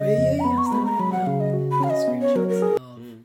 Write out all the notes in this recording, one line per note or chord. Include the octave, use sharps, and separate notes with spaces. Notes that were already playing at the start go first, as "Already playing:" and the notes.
Already playing: C#3 D#5
F2
A#5
B3 B5
C#6
A#5
G#3 B5
A#5
F#3 B5
F#5
C#3 F5
D#5
F#4
B5
C#4 F5
D#5
B3
C#5
F#3 A#4
A#4
G#4